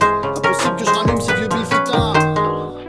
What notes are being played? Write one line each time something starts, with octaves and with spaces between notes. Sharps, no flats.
G#3 C5
C#3
C#4 A#4
F3
G#3 C5
A#2
B3 B4
F3
C#4 B4
D#3
D#3 C5
G#3